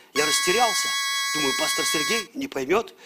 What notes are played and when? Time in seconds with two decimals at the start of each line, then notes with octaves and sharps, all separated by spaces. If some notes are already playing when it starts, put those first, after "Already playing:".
0.16 C#6 G#6 B6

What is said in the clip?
Я растерялся. Думаю, пастор Сергей не поймет.